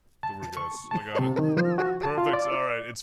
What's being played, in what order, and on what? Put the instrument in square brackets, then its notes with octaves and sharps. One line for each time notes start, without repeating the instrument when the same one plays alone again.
[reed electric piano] A5
C#6
A5
C3
D#3
F3
F#4
A5
F4
D5